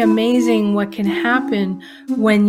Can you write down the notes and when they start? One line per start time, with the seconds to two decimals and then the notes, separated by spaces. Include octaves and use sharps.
0.02 E4
0.36 E4
1.05 E4
1.13 F4
1.22 E4
1.31 C#4
2.08 C4